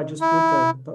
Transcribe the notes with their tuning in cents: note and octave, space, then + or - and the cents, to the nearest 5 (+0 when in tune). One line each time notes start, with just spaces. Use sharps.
E4 -15